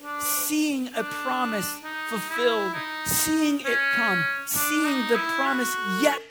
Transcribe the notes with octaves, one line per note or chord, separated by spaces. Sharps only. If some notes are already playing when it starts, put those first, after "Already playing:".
D4
D4
D#4
E4
D#4
C#4
D4
D#4
E4
F#4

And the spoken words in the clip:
seeing a promise fulfilled, seeing it come, seeing the promise yet